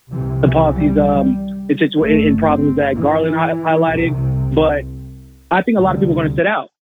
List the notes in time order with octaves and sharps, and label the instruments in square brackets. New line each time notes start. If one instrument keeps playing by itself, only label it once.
[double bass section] C2 C3 E3
E3
G3
G1 G2 A3
C4
E3
C2 C3
D2 C3 G3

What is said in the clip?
the policies um, and, situ- problems that Garland hi- highlighted. But I think a lot of people are going to sit out,